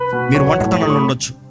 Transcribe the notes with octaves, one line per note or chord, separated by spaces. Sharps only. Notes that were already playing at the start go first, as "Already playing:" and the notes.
Already playing: B4 B5
B2
F#3 C#5 C#6
A2
A3 D#6
C#6
B5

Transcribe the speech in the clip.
మీరు ఒంటరితనంలో ఉండొచ్చు